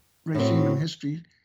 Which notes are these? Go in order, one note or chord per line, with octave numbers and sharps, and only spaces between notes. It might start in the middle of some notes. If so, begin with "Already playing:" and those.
A2 F#3 C4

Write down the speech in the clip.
regime in history,